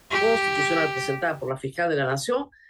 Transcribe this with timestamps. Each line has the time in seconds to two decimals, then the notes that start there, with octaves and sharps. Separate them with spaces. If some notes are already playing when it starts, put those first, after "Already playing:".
0.11 G4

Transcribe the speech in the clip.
constitucional presentada por la fiscal de la Nación